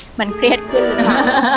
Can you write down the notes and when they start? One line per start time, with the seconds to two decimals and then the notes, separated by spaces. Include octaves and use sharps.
0.24 A3 G#4
0.69 B3 E4 G4 A#4 D5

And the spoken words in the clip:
มันเครียดขึ้นหรือเปล่า